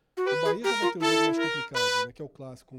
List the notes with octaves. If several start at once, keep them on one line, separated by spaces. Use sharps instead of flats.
F#4
G4 B4
G#4
G4 A#4
F4
E4 A4
A#4
B4